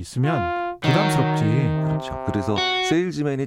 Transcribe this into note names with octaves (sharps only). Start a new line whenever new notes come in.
F4
D#3 F#3
C3
F#4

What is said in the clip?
있으면 부담스럽지. 그렇죠. 그래서 세일즈맨이